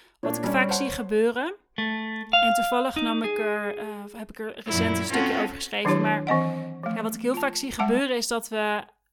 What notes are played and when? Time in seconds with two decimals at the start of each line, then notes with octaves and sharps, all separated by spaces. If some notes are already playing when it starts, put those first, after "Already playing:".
0.23 A#2 D4 C#5
0.44 G3 C#4 D5
0.69 C5 F#5
1.78 A3
2.33 F5
2.96 D#4
3.24 G#4
4.66 F#2 A#2 E4
5.09 C4 C#4 F4 F#4 A4
5.85 D#3 F#3 D4 E4 G4 C#5
6.27 E3 C4 D#5 F#5
6.83 F3 A3
7.34 F4 A5
7.79 G3 G#3 F#5 A5 D6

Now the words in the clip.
wat ik vaak zie gebeuren, en toevallig nam ik er, uh, heb ik er recent een stukje over geschreven, maar ja, wat ik heel vaak zie gebeuren is dat we,